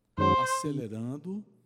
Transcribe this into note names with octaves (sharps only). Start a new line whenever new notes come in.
F#2 D#3 G#3 C#4 F#4 C5
D3